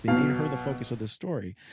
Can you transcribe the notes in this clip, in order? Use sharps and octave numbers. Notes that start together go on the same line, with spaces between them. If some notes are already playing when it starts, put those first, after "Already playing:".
B2 F#3 F5